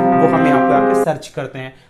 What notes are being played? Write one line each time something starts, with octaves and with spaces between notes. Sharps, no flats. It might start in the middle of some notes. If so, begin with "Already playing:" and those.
Already playing: C3 F3 G3 F5
F3
C4
G4
G#3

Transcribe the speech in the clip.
वो हम यहाँ पे आके सर्च करते हैं।